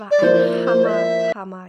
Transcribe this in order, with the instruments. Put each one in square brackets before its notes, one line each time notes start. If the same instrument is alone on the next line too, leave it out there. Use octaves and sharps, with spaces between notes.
[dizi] D5
[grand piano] F3 A#3 E4 [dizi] C5
[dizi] C5
E5